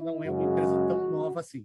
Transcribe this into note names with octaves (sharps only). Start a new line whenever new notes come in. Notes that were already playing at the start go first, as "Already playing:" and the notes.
Already playing: E4
F#2 C#3 G#3 F#4